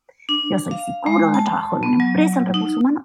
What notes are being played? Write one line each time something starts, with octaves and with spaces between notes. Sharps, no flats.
D4
F5
G#3
A5
B3
F#3
D#4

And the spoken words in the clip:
Yo soy psicóloga, trabajo en una empresa en recursos humanos